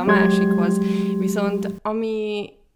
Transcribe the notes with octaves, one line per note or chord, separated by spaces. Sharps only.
F#3 G#3 G4 C6 G#6